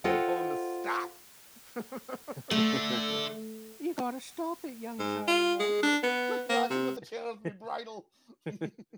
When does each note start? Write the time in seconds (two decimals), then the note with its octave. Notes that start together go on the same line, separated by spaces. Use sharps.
0.04 F4 A4 C5 D#5 F#5 G5
2.51 D3 A3
4.99 G#2
5.28 F4
5.59 G#3
5.83 D4
6.03 B3
6.49 A#3
6.70 C3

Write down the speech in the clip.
and told him to stop You gotta stop it, young Charlie Watts. quick lash him to the chair with the bridle